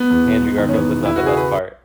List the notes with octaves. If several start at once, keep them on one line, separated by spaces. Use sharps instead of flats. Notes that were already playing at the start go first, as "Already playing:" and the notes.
Already playing: B3
E2
B2
G#2
D#3
C#4
E2 B3
B2
E2 E4
F#4
C#3
G#4
B4